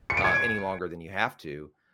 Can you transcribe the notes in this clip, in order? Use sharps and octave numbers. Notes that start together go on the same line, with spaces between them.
C#7
D7
G#6